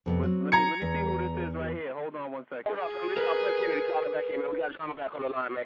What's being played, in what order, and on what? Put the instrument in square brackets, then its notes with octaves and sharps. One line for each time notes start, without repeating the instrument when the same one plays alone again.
[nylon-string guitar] F2 C3 B3
F#3 C4
[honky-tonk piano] A#5 G#6 C#7
[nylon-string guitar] E2
[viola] G#4
[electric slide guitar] A#4 B4